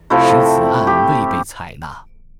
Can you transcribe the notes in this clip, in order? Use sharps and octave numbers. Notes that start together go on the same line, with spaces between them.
C3 F3 A3 E4
G4